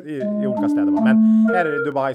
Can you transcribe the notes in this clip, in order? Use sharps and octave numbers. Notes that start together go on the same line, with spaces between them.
G#3
D4
A3
A#4